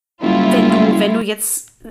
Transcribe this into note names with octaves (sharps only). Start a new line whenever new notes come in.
F#1 G3 E4 F4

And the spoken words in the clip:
Wenn du, wenn du jetzt